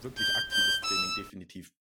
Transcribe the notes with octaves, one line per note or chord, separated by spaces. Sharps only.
G6
G6
E6